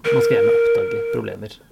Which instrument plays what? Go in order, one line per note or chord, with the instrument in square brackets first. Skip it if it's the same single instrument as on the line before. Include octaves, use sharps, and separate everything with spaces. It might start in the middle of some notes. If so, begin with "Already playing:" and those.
[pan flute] A#4